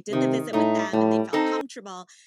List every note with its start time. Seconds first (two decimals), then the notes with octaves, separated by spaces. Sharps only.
0.12 C3 D#3
0.53 A2 A3 D#4
0.93 A2 G3
1.33 C4 D#4 A4